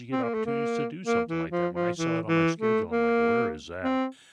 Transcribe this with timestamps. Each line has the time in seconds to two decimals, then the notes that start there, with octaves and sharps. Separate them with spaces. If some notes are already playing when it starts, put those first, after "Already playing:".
0.12 C4
0.23 A#3
0.34 A3
0.46 A#3
1.05 A#3
1.28 E3
1.51 F3
1.74 F3
1.97 E3
2.28 E3
2.59 A3
2.91 A#3
3.84 C4